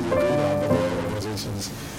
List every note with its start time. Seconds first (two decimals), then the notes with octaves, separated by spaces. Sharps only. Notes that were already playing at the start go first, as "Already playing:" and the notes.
Already playing: F2
0.11 C5
0.16 D5
0.30 D3
0.44 D5
0.70 F2 C5